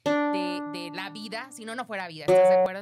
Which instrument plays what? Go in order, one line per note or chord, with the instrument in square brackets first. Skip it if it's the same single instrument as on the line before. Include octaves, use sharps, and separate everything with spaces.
[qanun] D4
F#3